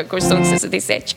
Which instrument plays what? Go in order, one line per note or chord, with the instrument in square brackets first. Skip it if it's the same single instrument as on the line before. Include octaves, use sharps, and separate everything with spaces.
[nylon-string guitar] D2 D3 F3 C4 F4 [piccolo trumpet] C5